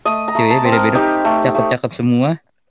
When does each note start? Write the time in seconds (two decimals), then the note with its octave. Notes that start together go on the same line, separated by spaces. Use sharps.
0.05 A3 D#5
0.28 A#5
0.35 A3
0.50 A5
0.65 C4
0.72 A#4
0.95 D#4 G4
1.25 A3
1.55 A3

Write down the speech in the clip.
Ceweknya beda-beda cakep-cakep semua.